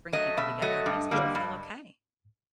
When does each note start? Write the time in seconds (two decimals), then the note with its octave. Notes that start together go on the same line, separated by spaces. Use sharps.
0.13 F#3 A3 D#5
0.37 B2 E5
0.62 F#3 A3 D#5
0.86 G2
1.11 D3 G3 A#3
1.35 G2